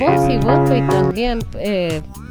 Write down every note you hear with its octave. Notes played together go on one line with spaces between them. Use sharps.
C#3 F4
C#3 F4
C#3 F#4